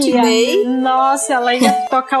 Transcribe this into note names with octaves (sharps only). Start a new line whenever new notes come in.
B3
B4
E5
D7
F#5